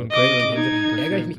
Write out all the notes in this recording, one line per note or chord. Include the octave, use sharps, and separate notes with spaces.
D#5 D6
D#4 G#6